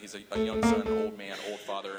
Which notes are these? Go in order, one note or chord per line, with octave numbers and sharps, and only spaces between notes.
A3
A3
A#3
A3
A3